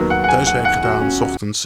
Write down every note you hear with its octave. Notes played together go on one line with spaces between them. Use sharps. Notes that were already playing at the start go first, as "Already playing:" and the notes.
Already playing: D#2 D#3 F#3 B3
F#5
F#5
G#5
F#5
F#5
F#4
C#4